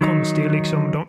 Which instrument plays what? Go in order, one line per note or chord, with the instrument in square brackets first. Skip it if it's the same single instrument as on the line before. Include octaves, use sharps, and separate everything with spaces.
[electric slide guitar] D#3 F#3 D#4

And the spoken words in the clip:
konstig liksom, de,